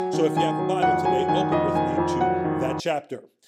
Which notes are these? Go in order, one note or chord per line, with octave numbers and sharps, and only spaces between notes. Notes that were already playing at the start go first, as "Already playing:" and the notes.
Already playing: F#3 G#5
D#3
D#3 G#5
F#3
F2 F#5
F#3 G#5
D#3 G#5
F2 D#5
D#3 G#5
F2
F#3 F#5
D#3